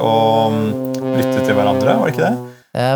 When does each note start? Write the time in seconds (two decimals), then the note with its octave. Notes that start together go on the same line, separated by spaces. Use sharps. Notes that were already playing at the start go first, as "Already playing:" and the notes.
Already playing: D3
0.67 C3
1.01 C3
2.04 B2